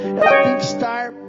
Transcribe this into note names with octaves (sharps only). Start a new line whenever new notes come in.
C#5 D#5 G5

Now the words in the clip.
ela tem que estar